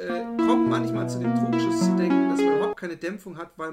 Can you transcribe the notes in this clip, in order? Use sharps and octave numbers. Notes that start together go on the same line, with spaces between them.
A#3
E4
B2
B2
A#3
E4
F#3
C#4
G#4